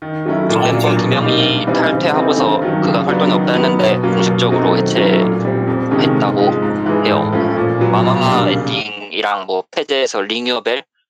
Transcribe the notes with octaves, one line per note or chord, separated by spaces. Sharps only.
D#3
F#3 A3 C#4 E4
A#2
F#3 A#3 D4
B2
G3 A#3 D#4
G2
E3 G3 C4 D#4
C#3
E3 A3 C4 D#4
G2
D#3 F#3
C#3
F#3 B3 D4
D#3
F#3 B3
B2
F#3 A#3 C#4
B2
F#3 A3 C4 D#4
D#3
F#3 A3 C#4 E4
A#2
G3 C4
F2
C3 D#3 G#3 C#4
G#2
F3 G#3
G#2
E3 G#3
A2
F3 A3 C#4
A#2
F#3 B3
B2
G3 A#3 D4
C#3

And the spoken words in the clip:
그 아, 멤버? 두 명이 탈퇴하고서 그간 활동이 없다 했는데 공식적으로 해체했다고 해요. 아, 마마마 엔딩이랑 뭐 패제에서 링유벨